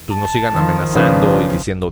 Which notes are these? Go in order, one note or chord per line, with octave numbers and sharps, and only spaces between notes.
A5
D#3 F3
F2 C#3 D4 B4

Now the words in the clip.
pues, nos sigan amenazando y diciendo